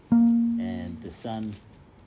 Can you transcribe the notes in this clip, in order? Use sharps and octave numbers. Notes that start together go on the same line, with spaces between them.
A#3